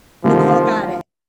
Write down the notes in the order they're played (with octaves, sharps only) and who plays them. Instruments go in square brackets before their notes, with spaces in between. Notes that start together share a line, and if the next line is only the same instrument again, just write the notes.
[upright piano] D2 C3 D#3 [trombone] F3